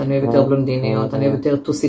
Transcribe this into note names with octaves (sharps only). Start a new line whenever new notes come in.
A#2
A2
A2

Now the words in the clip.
אני אוהב יותר בלונדיניות, אני אוהב יותר טוסי